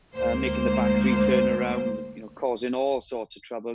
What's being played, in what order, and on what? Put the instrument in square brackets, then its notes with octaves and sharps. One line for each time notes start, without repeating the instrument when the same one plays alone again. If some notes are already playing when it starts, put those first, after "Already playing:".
[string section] D2 G#2 A#3 C5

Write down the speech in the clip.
uh, making the back three turn around, you know, causing all sorts of trouble.